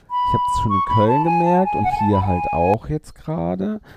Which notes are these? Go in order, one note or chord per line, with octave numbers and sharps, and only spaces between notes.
B5
C#6
B5
A5
G#5
A5
G#5
F#5
G#5
A5
B5
F#5
G#5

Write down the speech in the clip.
ich habe es schon in Köln gemerkt und Mhm. hier halt auch jetzt gerade.